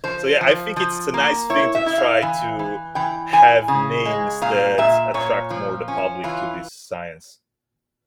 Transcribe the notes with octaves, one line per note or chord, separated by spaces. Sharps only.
F3 C5
F3
F3
A#3
E4 C#5
E5
E4
F5
E3
E3
E3 G5
E3 G#5
C#3
G#3
A#2 F5
A#2 E5
A#2 C#5
F3
C#4
E3 F4